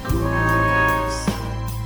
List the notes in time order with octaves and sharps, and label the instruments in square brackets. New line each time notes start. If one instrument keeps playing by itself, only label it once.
[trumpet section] D#4 C#5